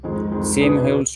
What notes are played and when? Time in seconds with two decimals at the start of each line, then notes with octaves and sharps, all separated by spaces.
0.03 F2 D#3 G#3
0.32 F2 D#3 G#3
0.60 B2 B3 D4 G#4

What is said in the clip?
Same holds